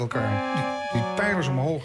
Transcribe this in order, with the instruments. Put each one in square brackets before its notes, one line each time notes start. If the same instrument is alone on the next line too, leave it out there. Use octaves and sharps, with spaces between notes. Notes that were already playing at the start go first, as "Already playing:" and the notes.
[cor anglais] C4 [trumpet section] D5 G#5
[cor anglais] F#3